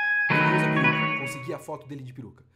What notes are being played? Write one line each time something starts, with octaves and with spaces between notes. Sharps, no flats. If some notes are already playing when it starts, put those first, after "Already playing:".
Already playing: G#5
D#3 F#3 A3 D#4 B4
C#5
B4
C#5